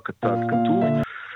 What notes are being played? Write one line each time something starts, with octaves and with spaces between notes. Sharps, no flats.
A#2 F5
A#2 F5
D3 E5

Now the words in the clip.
קטן כתוב,